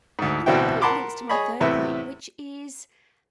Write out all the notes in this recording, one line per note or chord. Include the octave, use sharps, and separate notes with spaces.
D2 G#2
A1 D2 B2 C4 E4 G5
A#4 F#5 A5 B5 C6 D6
G#4 C#5 D#5 B5
E2 A2 C3 B4 E5